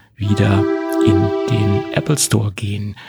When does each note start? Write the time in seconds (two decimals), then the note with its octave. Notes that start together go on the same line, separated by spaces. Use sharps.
0.21 E4 G4